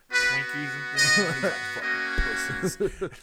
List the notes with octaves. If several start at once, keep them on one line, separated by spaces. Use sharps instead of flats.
B3 F#4 B4
B3 F#4 D#5
A#3 C#4 F#4 D#5